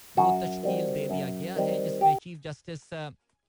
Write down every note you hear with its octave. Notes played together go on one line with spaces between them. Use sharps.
F#2 F#4
D#3 G3 C4
F#2
D#3 G3 C4
G4